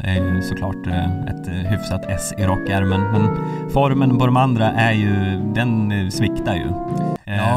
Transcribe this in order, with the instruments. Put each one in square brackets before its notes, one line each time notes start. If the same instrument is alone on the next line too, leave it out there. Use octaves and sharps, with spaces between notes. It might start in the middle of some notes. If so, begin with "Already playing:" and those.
[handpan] B2 F#3 A#3 C#4 C#5
D#3 G#3 C#4 F#5
B2 G3 A#3 E5
D5
E3 G#3 C#4 C#5
B4
A#4
C3 D#3 F#3 A4
C#3 F#3 A#3 C#4
E3 G#3 B3 D4 G4
F#4
C#3 F3 A#3 D4 D#4
C3 E3 G3 E4
F4
F4
C3 D#3 F#3 A3 C4 F4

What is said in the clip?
är ju såklart eh, ett eh, hyfsat S i rockärmen men formen på de andra är ju, den eh, sviktar ju. Ja,